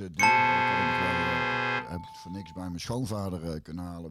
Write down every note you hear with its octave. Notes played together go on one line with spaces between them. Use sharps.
B2 G#4 C5 A5 C#7